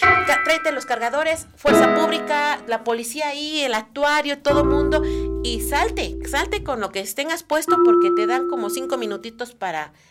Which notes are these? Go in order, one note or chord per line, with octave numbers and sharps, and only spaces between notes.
E6 G6 B6 C#7 D7
G#3 B3 E4
A#1 E4 G4 C6 E6
F4 E6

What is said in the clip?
Tráete los cargadores, fuerza pública, la policía ahí, el actuario, todo mundo, y salte, salte con lo que tengas puesto porque te dan como cinco minutitos para